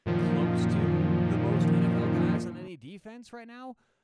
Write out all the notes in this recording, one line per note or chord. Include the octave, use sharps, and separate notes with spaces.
F#2 A#2 D#3 F3